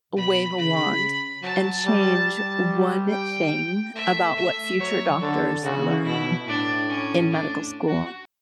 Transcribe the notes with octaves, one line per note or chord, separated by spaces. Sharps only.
B2 B5
C#3 B5
F#3 A5
G3
G3
G5
A3 E5
E5
F#3 C#5
D3 A4
C#3 F#4
B2 E4
A2 D4
C#4
D4
F#4